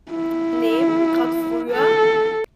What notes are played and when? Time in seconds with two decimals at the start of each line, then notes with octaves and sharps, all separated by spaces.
0.10 E4
1.71 A4